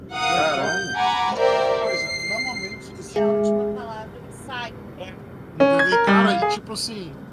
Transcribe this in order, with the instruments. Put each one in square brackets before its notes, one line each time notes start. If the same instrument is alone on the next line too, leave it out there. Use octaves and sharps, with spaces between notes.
[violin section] A#4 F5 F#5 D#6
G6
F#5 G#5 A#5 B5 D6
A#4 C5 D5 E5 G5
C7
[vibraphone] G#3 E5 [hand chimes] G#4
[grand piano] C#4
G#6
A#4
G3
F5
G#4